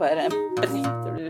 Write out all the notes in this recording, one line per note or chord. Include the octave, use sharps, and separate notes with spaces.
F#4
D#4 G#4
F#4
A#2
C#4
A#2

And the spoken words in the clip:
bare bretter det